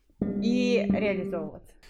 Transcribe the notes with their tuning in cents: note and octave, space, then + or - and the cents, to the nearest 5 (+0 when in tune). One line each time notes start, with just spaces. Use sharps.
G3 +40
G3 -5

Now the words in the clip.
и реализовываться.